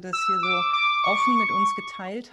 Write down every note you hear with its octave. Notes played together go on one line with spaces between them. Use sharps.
E6
D6
D6
C#6